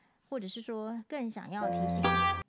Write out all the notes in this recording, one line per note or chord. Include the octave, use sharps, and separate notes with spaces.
F2 F4 D5 F5
G4 D6 D#6 G#6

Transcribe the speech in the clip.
或者是说更想要提醒，